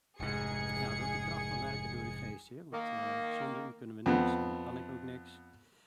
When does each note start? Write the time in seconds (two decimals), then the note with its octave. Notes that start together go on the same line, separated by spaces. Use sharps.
0.20 F1 G#2 G#4 C#7
2.72 D#3 A#3
4.06 F2 B3